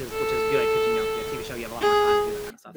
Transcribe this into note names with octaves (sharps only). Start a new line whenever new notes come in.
A4
G#4